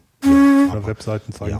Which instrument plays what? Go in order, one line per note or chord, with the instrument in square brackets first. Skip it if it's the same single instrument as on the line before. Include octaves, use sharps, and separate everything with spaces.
[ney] C#4